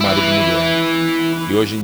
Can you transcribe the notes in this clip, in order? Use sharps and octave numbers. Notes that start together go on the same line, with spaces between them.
E4 B4